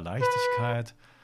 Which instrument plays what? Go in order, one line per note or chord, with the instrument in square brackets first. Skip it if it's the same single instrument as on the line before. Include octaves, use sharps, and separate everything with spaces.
[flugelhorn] B4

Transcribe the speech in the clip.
Leichtigkeit.